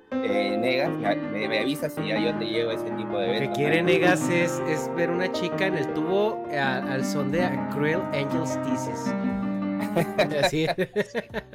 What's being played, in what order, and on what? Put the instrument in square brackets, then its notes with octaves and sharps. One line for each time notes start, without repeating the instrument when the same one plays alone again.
[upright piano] C4
F4
F4
F4
D#3
D4
D4
G4
D4
D4
D#3
G#3
A#2
D#4
A#2
G#3
F4
G#3
F4
A#2
D#3
D#3
C3
C4
G4
A#3
G4
A#3
D#4
D#3
G4
A#3
F4
F4
F4
G3
D4
G3
D4
C3
G#3
D3
D#4
D#4
C3
D#4
C3
A#3
G3
G3
D4
D4
G#3
G4
D3